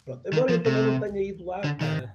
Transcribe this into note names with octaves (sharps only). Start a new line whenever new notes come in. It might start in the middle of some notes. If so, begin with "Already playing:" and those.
D#3
F3
C3
D3
D#3